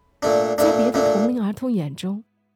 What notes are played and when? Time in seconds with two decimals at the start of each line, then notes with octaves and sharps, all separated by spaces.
0.23 A#2 A3 D4
0.58 A#2 A3 D4
0.94 A#2 A3 D4